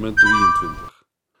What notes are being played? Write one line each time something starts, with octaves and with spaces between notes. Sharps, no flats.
G6
B5
D6